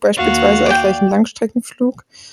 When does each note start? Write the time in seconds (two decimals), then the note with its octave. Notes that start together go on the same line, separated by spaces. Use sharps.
0.17 D#2 F#4 F5
0.66 D5 G5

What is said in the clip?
beispielsweise, als gleich ein Langstreckenflug.